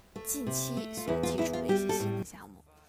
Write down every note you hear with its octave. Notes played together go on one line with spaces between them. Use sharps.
A3
C3
A3
F4
E2 E4
F4
E2 E4
F4
G3 G4
A4
A2